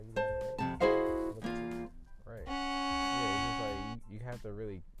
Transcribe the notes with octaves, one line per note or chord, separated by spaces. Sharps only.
C5 A5
F2 C3 A5
E4 F#4 G#4 C5 D#5 F5
E2 A#3 F4
C#4 F#5